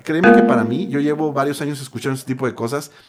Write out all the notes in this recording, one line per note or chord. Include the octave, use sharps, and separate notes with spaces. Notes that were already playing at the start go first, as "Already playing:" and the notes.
G#3 A#3 B3 F4 A#4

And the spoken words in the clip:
Créeme que para mí, yo llevo varios años escuchando este tipo de cosas